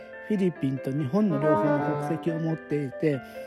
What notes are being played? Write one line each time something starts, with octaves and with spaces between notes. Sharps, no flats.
G#3
D#4
G#3
D4
D3